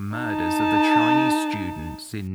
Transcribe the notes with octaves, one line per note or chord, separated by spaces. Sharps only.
D#4 A5